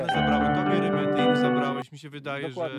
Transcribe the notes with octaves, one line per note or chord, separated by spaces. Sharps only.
G5
D2 F#5
D3
G3
D3
B3 F#5
F#4